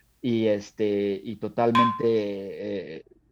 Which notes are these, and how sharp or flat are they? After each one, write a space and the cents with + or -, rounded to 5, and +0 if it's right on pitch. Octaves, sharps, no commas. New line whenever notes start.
C6 -15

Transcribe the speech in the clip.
y este, y totalmente eh,